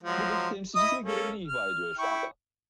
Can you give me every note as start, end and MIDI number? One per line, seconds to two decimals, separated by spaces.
0.03 0.49 53
0.03 0.49 54
0.03 0.49 56
0.75 0.95 64
0.75 0.95 75
0.75 0.95 87
1.04 1.30 58
1.04 1.30 61
1.04 1.30 69
1.47 1.96 89
1.98 2.25 64
1.98 2.25 79
1.98 2.25 85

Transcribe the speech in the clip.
buradaki temsilcisi ve görevini ihba ediyor şu anda.